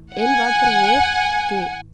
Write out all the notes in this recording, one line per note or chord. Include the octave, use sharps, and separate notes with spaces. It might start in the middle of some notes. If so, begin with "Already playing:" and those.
F#5 G#5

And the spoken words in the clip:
Él va a creer que,